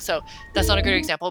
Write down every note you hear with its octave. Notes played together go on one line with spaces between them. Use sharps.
A5
C#6 A#6
A1 E2 D#4 E4 A4 A#6
G1 E2 B4 D5 E5 E7
B3 C#4
D#4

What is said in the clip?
So that's not a great example.